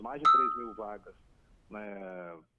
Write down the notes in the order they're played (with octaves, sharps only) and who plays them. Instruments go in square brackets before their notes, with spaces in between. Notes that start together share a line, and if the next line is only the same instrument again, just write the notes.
[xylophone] D#6 E6